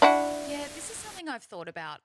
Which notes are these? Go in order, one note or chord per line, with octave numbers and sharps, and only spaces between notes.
D4 E4 F#4